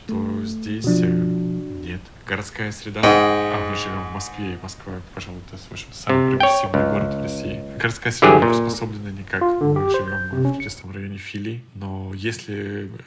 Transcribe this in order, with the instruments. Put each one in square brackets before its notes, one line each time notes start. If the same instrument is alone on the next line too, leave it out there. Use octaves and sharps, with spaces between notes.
[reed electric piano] A3
[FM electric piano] B2 F3 [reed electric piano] D4 F#4
[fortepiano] G#2 [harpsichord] D#5 F#5 G5
[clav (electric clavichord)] C3
C#5 G5
C#2
D3 E3 F#3 G3 G4 G#4
A#2
[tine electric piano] F4
D3
G4
C5
G6
C3
C#4
C#7